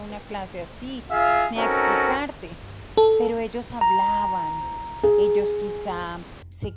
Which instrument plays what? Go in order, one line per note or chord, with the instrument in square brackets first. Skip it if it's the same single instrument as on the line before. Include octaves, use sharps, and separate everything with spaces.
[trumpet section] F4 G#4 E5 F5
C4 C#4 D#4 F#4 A4 A#4
[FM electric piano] A4
[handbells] A#5
[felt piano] G#4